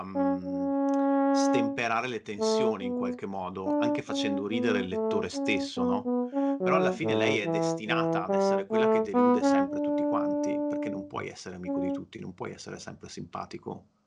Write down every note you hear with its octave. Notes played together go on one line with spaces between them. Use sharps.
C#4
C#4
A3
B3
D4
C#4
B3
A3
C#4
B3
B3
C#4
F#3
A2
E3
E3
G3
A3
B3
C#4
D4
C#4